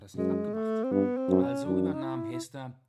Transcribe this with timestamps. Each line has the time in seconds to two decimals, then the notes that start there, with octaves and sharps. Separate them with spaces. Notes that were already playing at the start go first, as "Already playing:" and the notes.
0.16 F#2 G#3
0.54 A3
0.84 C4
0.91 G2 B3
1.17 C4
1.28 F#2
1.42 C#4
1.65 F#2 D4
1.93 D#4
2.03 E4
2.32 E4